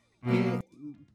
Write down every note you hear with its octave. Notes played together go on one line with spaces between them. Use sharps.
B2 F#3 A#3